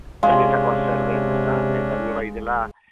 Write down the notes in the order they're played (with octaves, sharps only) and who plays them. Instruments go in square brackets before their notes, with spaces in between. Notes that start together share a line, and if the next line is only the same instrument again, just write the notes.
[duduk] C3 [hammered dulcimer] G#3 [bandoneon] C#4 D4 [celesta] F5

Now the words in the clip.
benetakoa zer den, ez da, eta gu bai dela